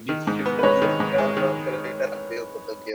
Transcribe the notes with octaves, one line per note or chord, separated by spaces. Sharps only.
D#3
G#2
B3
B4
G#2 C#5
D#3
G#2
G#3
D#3